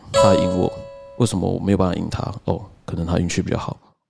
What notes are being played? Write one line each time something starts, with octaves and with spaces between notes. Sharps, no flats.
C#5 E5 B5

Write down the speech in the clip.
他赢我？为什么我没有办法赢他？哦，可能他运气比较好。